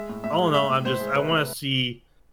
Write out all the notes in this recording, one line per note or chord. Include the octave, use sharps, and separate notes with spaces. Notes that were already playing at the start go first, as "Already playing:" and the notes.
Already playing: G#3 E5
A2
A2 E5
G#3
G#3 E5
A2
A2 C5
G#3
C3 B4
A3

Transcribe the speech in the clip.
all in all, I'm just I want to see